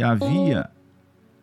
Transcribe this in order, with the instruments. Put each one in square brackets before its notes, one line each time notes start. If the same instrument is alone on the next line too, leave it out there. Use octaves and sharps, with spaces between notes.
[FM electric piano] C#4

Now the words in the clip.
havia